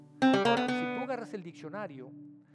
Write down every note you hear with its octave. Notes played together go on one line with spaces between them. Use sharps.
C4
G3
A#3
B3
B3